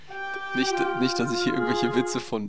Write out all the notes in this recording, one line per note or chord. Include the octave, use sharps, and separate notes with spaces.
G4 G5
F4
G#4